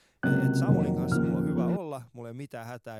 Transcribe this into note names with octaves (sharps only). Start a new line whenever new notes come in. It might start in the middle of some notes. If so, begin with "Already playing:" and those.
C#2 C3 F#3 A#3 F#6
F2 D#3 F#3 A#3
D#2 C#3 F3 A#3 F6
F3 A#3